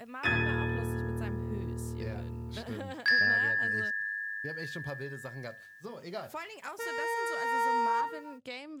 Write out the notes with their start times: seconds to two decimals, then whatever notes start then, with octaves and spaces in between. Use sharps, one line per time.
0.23 D#1 G#6 A6 D#7
3.06 G#6 A6
6.79 A#4 A#5